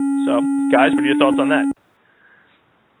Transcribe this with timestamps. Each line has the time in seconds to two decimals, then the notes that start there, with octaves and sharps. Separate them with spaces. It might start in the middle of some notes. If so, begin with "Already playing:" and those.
Already playing: C#4
0.93 D4
1.31 C#4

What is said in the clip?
So, guys, what are your thoughts on that?